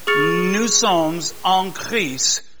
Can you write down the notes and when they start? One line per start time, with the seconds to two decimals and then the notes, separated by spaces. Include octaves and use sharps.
0.07 G#4 C#6 F6 A6 C#7 F7